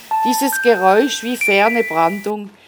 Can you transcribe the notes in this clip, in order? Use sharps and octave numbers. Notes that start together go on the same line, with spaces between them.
A5
G6
D7
B6